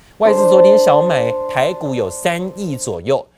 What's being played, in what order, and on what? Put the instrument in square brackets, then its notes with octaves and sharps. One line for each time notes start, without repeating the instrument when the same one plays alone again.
[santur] D4 C5